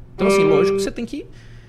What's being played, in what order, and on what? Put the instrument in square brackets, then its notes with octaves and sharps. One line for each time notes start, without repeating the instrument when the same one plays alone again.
[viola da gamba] G3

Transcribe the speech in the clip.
Então, assim, lógico que você tem que